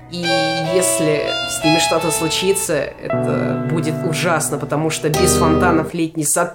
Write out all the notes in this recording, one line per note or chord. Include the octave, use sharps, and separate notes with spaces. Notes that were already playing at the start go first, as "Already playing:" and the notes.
C#5 G5
E4 C#5
F5
E5 G#5
A4
B2 D3 E5
E2 C3 D#3 G3 G4 D#5